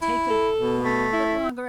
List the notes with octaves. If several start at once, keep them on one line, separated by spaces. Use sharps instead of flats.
E4
A4
B2
A3
E4